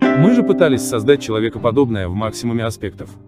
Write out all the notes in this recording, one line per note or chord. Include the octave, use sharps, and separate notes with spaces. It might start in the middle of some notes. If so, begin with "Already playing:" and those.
C4 D4 G4 E5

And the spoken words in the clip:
Мы же пытались создать человекоподобное в максимуме аспектов.